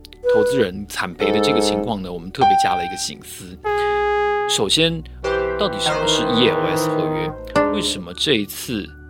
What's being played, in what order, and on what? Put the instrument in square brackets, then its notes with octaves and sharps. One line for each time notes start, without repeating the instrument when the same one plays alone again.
[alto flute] B4
[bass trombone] G#2 [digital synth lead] A4
[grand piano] G5
[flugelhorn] G#4
[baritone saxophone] E3 [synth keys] G4 C5
[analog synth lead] D#3 [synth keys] D#4 B4 C5
[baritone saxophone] G#2 [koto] D4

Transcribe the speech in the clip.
投资人惨赔的这个情况呢，我们特别加了一个醒思。首先，到底什么是 ELS 合约？为什么这一次